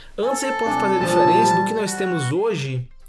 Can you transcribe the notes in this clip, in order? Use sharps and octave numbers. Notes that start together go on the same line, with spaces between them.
A4 G#5
C2 D4 G#5
A#2 F3 A5
G3
F#4